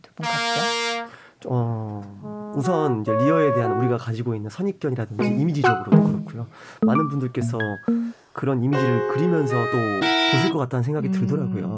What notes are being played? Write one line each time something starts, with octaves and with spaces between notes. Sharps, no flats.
A#3
G#3
F#4
C#5
F#4
B2 G#3 C#7 D#7
F#4 F#5 C6 D#6 E6 F#6
D#3 E3 G#3
A3
D6
A#2
G#6
A#3
F#4 G#4 C5
D#5
E4 A#4 F#5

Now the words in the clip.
두 분 각자? 어, 우선 이제 리어에 대한 우리가 가지고 있는 선입견이라든지 이미지적으로도 그렇고요. 많은 분들께서 그런 이미지를 그리면서 또 보실 것 같다는 생각이 들더라고요.